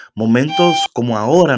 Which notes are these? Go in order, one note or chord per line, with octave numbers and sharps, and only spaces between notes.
G5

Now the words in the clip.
momentos como ahora.